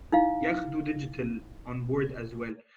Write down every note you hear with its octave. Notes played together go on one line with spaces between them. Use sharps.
D#4 E4 F5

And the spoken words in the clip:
ياخدوا digital on board as well